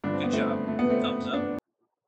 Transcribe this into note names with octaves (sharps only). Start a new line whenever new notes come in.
G2 D3 F3 D4
C4
B3
A3 C4
A3
B3
A3 C4
B3 D4